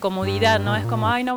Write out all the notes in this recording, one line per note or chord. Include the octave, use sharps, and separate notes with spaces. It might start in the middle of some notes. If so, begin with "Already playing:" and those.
G2
A#2
G2
A#2
G2